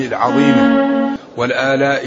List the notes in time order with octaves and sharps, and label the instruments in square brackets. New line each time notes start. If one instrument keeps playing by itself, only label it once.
[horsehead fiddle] A#3 C#4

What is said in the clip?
العظيمة والآلاء